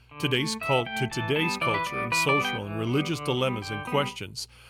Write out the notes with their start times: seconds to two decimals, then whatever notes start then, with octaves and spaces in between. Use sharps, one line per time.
0.11 D3
0.36 A3
0.61 D3 E5
0.86 A3 G5
1.11 E3 A5
1.36 G3 B3 A5
1.61 E3 D5
1.74 B4
1.86 G3 B3 D5
2.12 E3 B4
2.29 D5
2.37 G3 B3
2.45 G5
2.62 E3
2.87 G3 B3
3.12 D3
3.37 G3 B3
3.62 D3 G5
3.87 G3 B3